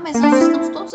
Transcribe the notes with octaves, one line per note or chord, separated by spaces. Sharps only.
A#3
D4
C4
E4